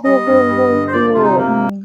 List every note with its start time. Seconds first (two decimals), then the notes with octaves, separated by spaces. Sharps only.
0.04 G3 D#5
0.26 G2
0.49 G3
0.71 D3
0.88 C5
0.93 F3 D5
1.14 C3 F4
1.23 D#4
1.37 C3 A#3